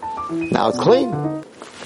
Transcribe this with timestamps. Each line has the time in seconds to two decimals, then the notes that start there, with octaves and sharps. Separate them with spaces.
0.02 A5
0.17 D6
0.29 E3
0.41 D#7
0.60 D5
0.73 B2
0.86 F4
0.99 F4
1.12 D3
1.24 D#4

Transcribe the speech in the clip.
now it's clean.